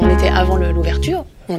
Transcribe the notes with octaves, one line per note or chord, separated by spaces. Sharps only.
C#2 G#3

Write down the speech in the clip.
on était avant l'ouverture, on